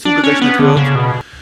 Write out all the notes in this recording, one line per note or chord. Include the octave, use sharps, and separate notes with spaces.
D4
C#4
B3
D3
C#3
B2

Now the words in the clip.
zugerechnet wird,